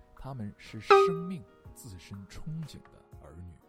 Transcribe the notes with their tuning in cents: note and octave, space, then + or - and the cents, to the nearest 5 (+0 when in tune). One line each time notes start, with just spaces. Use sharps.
G4 +5 D#6 +0